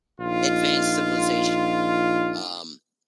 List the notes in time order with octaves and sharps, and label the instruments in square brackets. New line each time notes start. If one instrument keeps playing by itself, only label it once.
[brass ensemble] A#1 D#4 F4